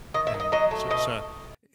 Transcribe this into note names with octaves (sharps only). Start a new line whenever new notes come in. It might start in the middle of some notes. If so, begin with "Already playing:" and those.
D#3 D#5
E5
D#3
D#5
F#3 D#5
A3
B2 D#5